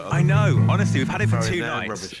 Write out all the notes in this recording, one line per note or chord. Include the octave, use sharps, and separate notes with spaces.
A2 D3 E3
A2
A2 D#3 F3
A2
A2
A2
E3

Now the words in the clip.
Other I know. people Honestly, we've had it for two nights.